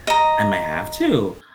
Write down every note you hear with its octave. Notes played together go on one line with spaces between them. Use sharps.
D#5 A#5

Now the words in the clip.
I might have to.